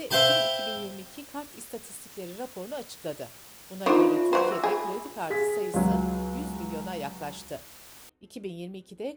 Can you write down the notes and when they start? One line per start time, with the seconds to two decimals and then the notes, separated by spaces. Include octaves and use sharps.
0.11 C5 E5 F5 G5 A5 B5
3.86 D#3 D4 F4 C5 D5
3.98 G#4 F5 A5
4.15 F4 E5
4.33 F#3 B4 C5
4.50 G#4 E5 E6
4.64 D#4 G4 G#4 B5
5.30 G#4 B6
5.74 C#2 F#3